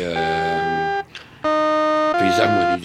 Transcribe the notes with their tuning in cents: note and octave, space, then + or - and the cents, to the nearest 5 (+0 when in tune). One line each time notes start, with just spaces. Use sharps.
G4 +25
D#4 -20
F4 -5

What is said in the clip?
euh, paysan, moi, il